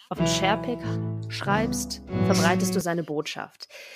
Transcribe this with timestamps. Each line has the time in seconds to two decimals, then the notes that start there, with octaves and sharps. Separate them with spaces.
0.17 C#2 B2 E3 F#3
0.81 A1 A2 E3 A3
1.45 C#2 C#3 E3 G3 B3
2.10 A1 G2 E3 F#3 B3